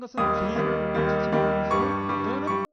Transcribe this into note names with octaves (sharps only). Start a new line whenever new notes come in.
D#2 D#3 G3 D#6
D#2 D#3 G3
D#2 D#3 G3
D#2 D#3 G3
G2 G3 C#6
G2 G3
G3 C#6